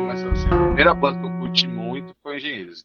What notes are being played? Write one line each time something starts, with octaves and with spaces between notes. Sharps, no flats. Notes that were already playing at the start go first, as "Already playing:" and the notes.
Already playing: F#3
D#3
D#3
F3
F3